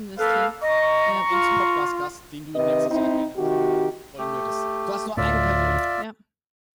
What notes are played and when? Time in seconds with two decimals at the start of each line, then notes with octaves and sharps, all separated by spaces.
0.18 A#3 A4 B4 F5
0.62 D#5 A#5 C#6
1.30 F4
2.55 C3 D#3 B4 D#5
2.89 C4 D#4 E4
3.36 C3 D#3 F#4 G4
4.18 A3 G4
5.17 D2 A2 F4 D5 E5